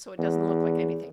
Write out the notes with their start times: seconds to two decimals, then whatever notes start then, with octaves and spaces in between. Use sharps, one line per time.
0.19 E2